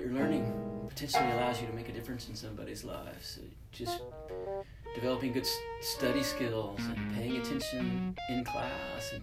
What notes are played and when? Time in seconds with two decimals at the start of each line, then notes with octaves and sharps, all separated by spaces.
0.18 B2 G3 G#3 D#4 E4 A#4
1.13 D3 A3 A#4 F5 F#5 G#5
3.87 F4
3.98 B2
4.10 D#3
4.28 F#2
4.45 G3
4.85 A#4
5.40 A#4
5.96 D4 C#5
6.78 A#2
6.97 G#2
7.30 A#3
7.62 D#5
7.80 F#3
8.18 F5
8.48 G#5
8.63 C#5
8.98 C#5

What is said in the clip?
you're learning potentially allows you to make a difference in somebody's life. So just developing good study skills and paying attention in class and